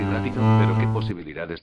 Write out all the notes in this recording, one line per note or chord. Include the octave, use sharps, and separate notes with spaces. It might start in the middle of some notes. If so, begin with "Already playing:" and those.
Already playing: G2
A2